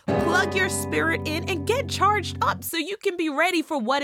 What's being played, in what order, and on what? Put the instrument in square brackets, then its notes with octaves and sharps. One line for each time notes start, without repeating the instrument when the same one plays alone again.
[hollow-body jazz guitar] F#2 C#3 G3 G#3 B3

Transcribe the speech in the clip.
plug your spirit in and get charged up so you can be ready for what